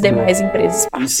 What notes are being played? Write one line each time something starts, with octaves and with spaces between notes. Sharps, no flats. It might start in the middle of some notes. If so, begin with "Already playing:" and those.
D5
E5
E5
G#4
A4
G#4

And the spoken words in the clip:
demais Boa. empresas parceiras.